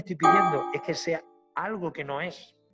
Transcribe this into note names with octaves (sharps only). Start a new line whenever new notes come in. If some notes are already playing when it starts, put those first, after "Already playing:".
D4 F4 G5 G#5 D6 D#6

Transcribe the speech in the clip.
estoy pidiendo es que sea algo que no es.